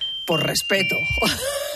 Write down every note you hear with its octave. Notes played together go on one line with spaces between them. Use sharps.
G7
F7
D7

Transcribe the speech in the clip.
por respeto.